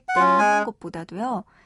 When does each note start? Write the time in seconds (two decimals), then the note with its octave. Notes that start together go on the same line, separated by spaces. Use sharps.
0.09 F#5
0.16 C#4 F4
0.39 G#3 G#5